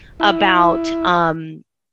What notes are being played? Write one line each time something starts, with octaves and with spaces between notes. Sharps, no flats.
E4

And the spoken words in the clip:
about um,